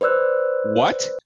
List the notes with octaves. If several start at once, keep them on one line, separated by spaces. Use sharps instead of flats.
B4 C5 D5 E6 F#6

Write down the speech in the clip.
What?